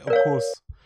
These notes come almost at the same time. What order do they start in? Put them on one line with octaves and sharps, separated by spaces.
D5 A#4 F5 C#5